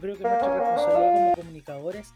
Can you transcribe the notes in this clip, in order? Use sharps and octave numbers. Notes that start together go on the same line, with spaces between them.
A#3
C#4
A#3
D4
F4